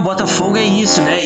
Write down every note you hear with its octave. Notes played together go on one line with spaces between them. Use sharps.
F#2 B2 E3
F2 D3